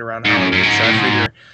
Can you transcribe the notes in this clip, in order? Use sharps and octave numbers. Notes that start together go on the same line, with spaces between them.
G#2
F#2
F#2
A2
G#2
A2
G#2